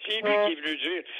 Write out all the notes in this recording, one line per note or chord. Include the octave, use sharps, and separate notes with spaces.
G#3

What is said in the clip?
C'est lui qui est venu dire,